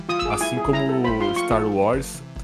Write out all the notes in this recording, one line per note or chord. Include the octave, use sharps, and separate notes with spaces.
F4 D#6
E6
G#4 D6
E4 G#5
G#4
E4 A#5
A4
C5 B5
F4 C6
F4 C#6
A4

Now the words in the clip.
assim como Star Wars,